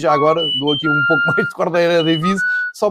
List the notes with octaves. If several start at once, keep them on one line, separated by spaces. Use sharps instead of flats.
C#6
F#7
G7
F6
G6
F#7
D#6
F#6